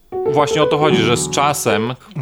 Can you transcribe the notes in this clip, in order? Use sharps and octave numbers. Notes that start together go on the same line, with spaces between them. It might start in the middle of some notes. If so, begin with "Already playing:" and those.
F#4
A4
A4
A4
B4
A4
F#4
E2 D3 F#3
A4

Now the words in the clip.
właśnie o to chodzi, że z czasem,